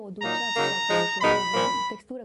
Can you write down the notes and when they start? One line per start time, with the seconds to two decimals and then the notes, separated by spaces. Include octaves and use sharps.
0.22 A#2 F#3 A#3 D#4 A#5
0.55 C#3 F#3 A#3 D#4
0.87 F3 G#3 D#4
1.20 B2 G#3 D#4 B5
1.53 A#2 F3 A#3